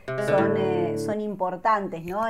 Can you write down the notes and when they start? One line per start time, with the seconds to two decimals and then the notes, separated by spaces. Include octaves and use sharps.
0.08 C3
0.18 G#3
0.28 D3
0.38 A2